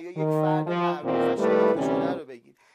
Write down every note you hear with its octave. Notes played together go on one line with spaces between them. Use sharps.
D#3
F3
E2 A#2 D#3 A#3 C4
D#2 G3 A3 E4 B4
D2 C3 E3 G3 C#4